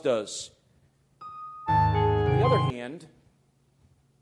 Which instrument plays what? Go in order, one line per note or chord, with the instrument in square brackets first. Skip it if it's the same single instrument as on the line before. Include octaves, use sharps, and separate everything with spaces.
[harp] D#6
[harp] D#2 G#2 [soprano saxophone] A5
[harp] B3 C#7 [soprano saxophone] G#4
[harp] C3 D7
[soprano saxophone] C6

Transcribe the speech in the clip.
does. On the other hand,